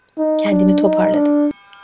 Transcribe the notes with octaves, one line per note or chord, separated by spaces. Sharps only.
D#4
D4
D#4
D4